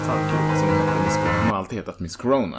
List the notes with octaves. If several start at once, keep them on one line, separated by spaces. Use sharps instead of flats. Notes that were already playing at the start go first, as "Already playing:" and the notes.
Already playing: G#2 D#3
D#3
D#3
G#2 B4
G#2
G#2
G#2
F2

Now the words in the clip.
Fan kul. Som hette Miss, Cor- hon har alltid hetat Miss Corona.